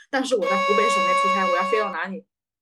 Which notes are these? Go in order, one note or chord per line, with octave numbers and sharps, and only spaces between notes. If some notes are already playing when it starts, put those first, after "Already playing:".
C#5